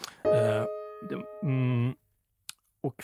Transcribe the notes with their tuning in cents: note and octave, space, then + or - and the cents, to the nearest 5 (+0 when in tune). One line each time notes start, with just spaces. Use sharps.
G#4 +35 D#5 +0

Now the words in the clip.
Eh, det, mm, och